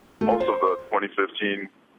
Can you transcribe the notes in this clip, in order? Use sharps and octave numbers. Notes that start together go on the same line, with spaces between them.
A3
F4
C5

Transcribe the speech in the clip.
most of the 2015